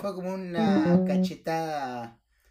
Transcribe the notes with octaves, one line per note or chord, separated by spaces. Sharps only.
A3
G3
D#4
F3
F#3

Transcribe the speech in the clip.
Fue como una cachetada